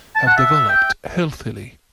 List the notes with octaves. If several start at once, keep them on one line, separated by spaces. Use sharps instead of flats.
A5
F#5
E5
G5